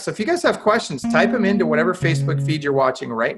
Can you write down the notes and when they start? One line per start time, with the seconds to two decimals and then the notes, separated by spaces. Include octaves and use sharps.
1.04 A#3
2.02 C#3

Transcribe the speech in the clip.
So if you guys have questions, type them into whatever Facebook feed you're watching right